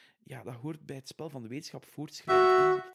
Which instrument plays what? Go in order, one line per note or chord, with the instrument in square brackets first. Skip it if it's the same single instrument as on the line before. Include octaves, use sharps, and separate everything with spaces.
[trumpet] F#4 [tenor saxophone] E5